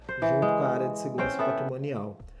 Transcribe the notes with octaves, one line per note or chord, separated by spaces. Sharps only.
C5
E3
G#3
C4 C#4 C5 G5
B3 A4 E5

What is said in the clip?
junto com a área de segurança patrimonial.